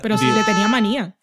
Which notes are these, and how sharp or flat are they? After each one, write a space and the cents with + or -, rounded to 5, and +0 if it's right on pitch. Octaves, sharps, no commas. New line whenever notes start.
A4 -15